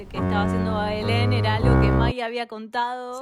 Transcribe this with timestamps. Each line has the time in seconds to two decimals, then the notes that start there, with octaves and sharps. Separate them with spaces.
0.15 F#2
1.00 G#2
1.60 C2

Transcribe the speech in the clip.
que estaba haciendo Belén era algo que Maggie había contado.